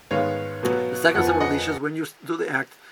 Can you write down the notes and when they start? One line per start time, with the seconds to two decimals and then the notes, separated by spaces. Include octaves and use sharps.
0.11 G#2 D#3 G#3 B3 C#5 F5
0.63 B2 F#3 B3
1.15 F2 F3 B3 F#5
1.27 G#5
1.40 D#5 F#5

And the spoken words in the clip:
The second step of lisha is when you do the act